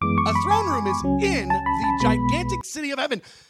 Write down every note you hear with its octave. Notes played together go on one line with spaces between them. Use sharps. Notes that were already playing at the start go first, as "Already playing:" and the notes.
F#2 E3 G#3 B3 D6
C#6
B5
G#5
C#2 C#3 F#3 C#4
A5
B5
A5
B1 B2 G#3 B3 B5